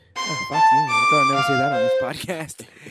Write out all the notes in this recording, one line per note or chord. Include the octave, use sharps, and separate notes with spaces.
C6
A5
D6
F5
C5